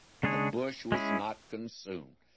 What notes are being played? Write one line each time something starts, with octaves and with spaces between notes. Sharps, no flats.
C#3 G#3 D4 G#4 C#5
G#3 C#4 E4 G#4